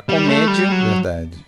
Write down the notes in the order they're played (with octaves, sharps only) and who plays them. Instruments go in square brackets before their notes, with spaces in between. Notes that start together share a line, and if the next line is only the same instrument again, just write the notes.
[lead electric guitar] G3
A3
G3
F#3